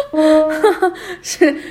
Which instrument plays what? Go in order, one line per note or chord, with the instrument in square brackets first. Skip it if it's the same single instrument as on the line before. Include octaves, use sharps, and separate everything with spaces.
[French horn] D#4